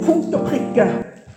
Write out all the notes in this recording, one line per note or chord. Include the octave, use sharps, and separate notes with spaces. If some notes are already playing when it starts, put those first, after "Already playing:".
Already playing: A2 F#3 A3
A#2 G3 A#3
A#2 G3 A#3